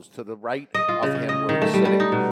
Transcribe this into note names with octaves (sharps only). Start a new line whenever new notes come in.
D#5
F4
C#3
C#4
D#5
D#3
A3
G3
G3
D#4
B2